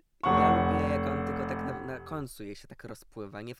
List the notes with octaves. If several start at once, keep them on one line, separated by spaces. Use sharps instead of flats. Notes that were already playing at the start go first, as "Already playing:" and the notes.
F1 F#5 C#6